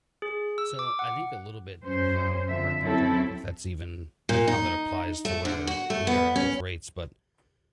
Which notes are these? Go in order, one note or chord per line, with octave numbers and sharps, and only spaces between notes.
G#4
E6
D6
F#5
F#2 C#4 C5
F2 D3 F3 E5
F#3 C4 C#4 E4 A4
A#2
D#4
A3
D3
F#4
A3
B3
C#4